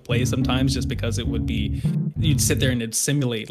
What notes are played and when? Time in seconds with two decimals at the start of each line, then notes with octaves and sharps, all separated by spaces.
0.11 E1 A2 C#3
0.41 E1 C#2 B3 C#4
0.94 G1
1.24 D#1 C#2 C#4
1.84 D3 D#3 F3 G#3
2.16 F#1 C#2 A2